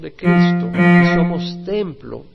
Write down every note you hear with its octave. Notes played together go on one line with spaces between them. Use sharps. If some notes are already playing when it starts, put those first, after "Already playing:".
F3
F3